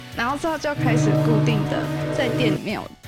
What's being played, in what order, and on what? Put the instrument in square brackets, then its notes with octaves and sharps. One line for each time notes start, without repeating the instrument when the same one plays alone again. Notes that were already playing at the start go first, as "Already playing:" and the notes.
[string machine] B2 D3 D#4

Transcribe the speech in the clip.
然后之后就开始固定的在店里面有